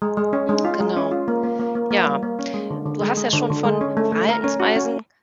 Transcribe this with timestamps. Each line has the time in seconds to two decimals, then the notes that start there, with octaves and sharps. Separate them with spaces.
0.02 G#3
0.17 G#3
0.33 C#4
0.49 G#3
0.65 F4
0.80 G#3
0.96 C#4
1.12 F4
1.28 A#3
1.43 A#3
1.59 A#3
1.75 A#3
1.91 A#3
2.06 G3
2.23 A#3
2.39 C#4
2.54 G#3
2.71 D3
2.86 D3
3.01 G#3
3.17 G#3
3.34 D3
3.50 D3
3.65 G#3
3.81 C#4
3.97 A3
4.12 A3
4.29 A#4
4.44 C#4
4.60 F#4
4.76 C#4